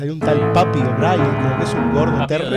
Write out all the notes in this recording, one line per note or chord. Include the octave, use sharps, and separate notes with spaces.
A1 A3
A1
A1
A2
G#3
D2
C3
G#3
E2 A#3
F1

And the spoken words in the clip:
hay un tal Sí. Papi O'Brien, creo que es un gordo terrible.